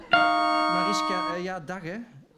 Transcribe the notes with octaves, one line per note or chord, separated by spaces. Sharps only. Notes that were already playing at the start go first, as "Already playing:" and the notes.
D#4 F5 C#6